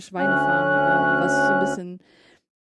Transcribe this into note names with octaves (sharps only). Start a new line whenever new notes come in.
D2 C#4 F#6